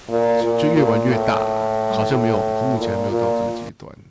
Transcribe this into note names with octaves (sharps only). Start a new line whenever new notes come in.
A#2
A#2
A#2
A2
A2
A#2
A#2